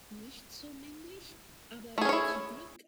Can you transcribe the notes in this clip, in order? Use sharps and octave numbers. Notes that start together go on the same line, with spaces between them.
A3 C#4 E4 G#4 C#5